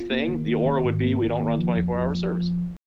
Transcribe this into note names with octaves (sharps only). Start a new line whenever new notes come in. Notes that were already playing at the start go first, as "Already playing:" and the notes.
Already playing: F4
A#3
D#3
A#3
D#3
G#2
A#3
D#3
A#3
F3
F2
F3
F3
F3